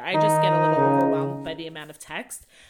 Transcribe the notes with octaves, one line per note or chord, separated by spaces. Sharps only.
D#3 D#4
C#3